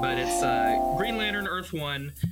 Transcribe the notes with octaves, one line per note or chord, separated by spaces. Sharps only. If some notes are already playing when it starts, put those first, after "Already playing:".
Already playing: G3 C#4 F4
A#3
D4
C3
C3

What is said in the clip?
But it's uh, Green Lantern, Earth One.